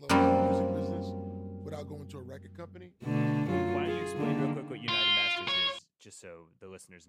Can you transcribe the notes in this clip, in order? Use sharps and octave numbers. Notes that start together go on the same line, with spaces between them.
F#2 F3 G3 A#3 C4
B2 D3 A3
F#2 F#3 F4
F4 G#4
D3 D#3 A#3
F4
C#5